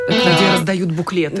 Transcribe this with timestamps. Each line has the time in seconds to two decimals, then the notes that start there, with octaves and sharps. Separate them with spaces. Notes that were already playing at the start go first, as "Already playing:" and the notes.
Already playing: B4
0.12 A3
0.17 B3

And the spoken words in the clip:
Это, Где раздают буклеты.